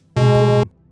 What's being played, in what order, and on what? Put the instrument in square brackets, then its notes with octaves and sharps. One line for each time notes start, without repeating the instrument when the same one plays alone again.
[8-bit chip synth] B2 [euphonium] G#3